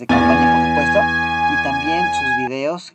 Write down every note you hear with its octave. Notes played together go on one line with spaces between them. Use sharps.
E2 G#5 A6